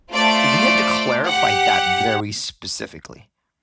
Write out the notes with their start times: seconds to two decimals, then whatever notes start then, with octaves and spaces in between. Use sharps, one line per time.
0.13 A3 F4 C5 D5 D7
1.25 G4 F#5